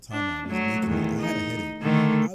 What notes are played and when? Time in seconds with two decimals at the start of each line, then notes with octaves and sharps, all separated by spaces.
0.12 D4
0.48 F#3 A3
0.86 E2 D#3
1.20 D#4
1.82 D3 D#3 A3